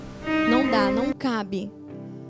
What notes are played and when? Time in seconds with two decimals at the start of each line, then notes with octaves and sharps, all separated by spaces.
0.24 D#4
0.64 C4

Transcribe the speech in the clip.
Não dá, não cabe